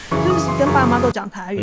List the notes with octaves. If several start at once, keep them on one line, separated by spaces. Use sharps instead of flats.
F#2 C#3 E3 C#6
D#6
C6
F#2 C#3 E3 C#6
D#6